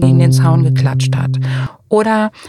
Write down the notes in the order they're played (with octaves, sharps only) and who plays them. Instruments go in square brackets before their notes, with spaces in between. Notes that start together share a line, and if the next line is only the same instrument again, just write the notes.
[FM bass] C3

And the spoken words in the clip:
gegen den Zaun geklatscht hat. Oder